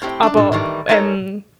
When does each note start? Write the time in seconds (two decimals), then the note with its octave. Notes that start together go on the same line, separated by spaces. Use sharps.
0.02 A2 C4 G4
0.23 D4 A5
0.37 A4
0.52 A2 D#3 E3 G3
0.89 G#3 D#4 A4 A#4 C#5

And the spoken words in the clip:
aber ähm,